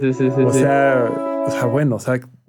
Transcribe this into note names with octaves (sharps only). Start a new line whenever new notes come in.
C#4 E4 F#4
F#4
G#4
A#4
C#5
E5
E5
D#5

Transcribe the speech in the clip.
Sí, sí, sí, sí, o, sea, o sea, bueno, o sea,